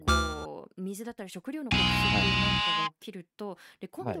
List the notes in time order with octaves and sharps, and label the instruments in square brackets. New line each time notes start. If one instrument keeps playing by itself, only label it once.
[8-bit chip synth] D2 D6 F6
[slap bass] B1 E2 [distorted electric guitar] G#5 C6